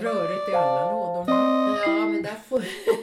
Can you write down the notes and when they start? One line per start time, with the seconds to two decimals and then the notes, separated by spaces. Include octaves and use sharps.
0.06 D5
0.53 C5 F5 A5
1.28 C4 D5 D#5 C6
1.83 E4 C7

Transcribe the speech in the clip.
alltså- rörigt i alla lådorna. Ja, men där får...